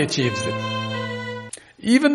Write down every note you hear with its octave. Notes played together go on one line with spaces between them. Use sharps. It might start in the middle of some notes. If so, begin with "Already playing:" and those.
A2 C5
C5
B4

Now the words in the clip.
achieves it. Even